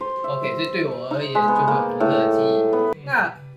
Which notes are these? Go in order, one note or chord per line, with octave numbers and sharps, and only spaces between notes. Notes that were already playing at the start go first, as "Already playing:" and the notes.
C5
E5
D#4
G#3
B3
A#3
A2
B3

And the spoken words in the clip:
OK，所以对我而言就会有独特的记忆。那